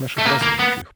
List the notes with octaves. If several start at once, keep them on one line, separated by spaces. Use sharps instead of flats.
A3
A#3
A#3
B3